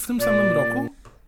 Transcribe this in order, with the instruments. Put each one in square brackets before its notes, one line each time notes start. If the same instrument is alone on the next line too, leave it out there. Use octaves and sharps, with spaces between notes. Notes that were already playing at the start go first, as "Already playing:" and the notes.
[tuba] A#2 [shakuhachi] D5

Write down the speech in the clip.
w tym samym roku?